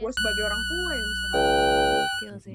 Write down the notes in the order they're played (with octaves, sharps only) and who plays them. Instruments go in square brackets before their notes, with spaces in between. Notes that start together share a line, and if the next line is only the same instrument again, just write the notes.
[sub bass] B1 [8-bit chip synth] F#6
[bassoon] C#2 [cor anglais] G5